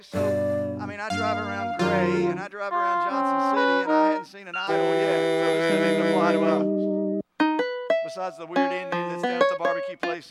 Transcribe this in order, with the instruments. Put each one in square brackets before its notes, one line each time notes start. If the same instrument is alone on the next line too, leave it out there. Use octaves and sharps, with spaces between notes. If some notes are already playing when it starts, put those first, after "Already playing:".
[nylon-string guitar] G2 B2 [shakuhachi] D5
[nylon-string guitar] G2 [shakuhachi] A#3 [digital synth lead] F5
[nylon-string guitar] F#2 D#3 F#3 [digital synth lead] F4 [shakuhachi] A#4
[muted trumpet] F4
[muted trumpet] C4 [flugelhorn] C#4
[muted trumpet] B4
[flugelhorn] D#4 [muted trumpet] A#4
[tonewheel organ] F6
[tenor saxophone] E3 [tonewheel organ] G4
[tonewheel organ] G3 D#4
[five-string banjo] D#4
B4
E5
C#4
F3
B3
C#5
C#5
F4